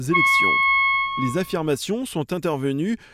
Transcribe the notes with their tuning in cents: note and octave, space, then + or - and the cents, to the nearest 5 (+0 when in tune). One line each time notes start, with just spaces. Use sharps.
C#6 -25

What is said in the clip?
élections. Les affirmations sont intervenues